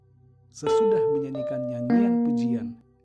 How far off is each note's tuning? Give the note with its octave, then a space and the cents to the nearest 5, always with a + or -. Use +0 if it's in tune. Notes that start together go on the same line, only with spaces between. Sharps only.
A4 +15
D5 +35
A#3 +20